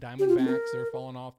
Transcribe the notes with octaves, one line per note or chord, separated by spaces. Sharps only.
G4
F4
C4
A#4